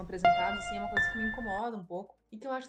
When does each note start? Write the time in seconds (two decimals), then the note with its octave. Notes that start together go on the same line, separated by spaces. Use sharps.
0.25 F5
0.97 A6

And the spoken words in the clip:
apresentadas, assim, é uma coisa que me incomoda um pouco, e que eu acho que